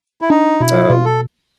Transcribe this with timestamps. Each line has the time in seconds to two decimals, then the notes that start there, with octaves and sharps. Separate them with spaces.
0.21 E4
0.30 D4 D#4
0.60 B2 E4
0.89 B2 F4
1.05 A4